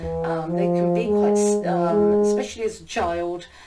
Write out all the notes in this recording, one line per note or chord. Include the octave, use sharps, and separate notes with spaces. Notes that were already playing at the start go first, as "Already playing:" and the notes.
Already playing: E3
F3
G#3
F3
G#3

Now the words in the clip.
Um, they can be quite, um, especially as a child,